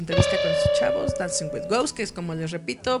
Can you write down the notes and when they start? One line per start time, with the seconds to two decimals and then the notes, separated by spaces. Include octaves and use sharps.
0.13 C#5 D5